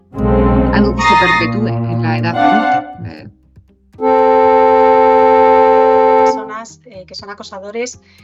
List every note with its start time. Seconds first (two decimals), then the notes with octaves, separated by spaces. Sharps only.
0.15 B1 C#3 G#3 C4 A4
0.99 A#5 C#6 D#6 A6 A#6 C7
1.41 A#2
2.35 C4 D4 F5 F#5
4.01 C4 A4